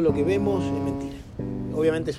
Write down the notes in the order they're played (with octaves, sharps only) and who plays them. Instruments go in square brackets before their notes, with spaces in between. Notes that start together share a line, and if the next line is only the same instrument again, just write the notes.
[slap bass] G2 E3 [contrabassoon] C#3
[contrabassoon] G2 [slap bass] B2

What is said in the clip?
lo que vemos es mentira. Obviamente es